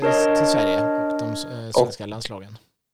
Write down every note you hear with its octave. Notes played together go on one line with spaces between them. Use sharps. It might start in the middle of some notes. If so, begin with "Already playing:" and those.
D4 A#4 C#5 D#5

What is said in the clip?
till Sverige och de eh, svenska och, landslagen.